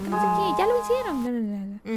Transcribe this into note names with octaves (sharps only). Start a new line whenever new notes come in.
G#3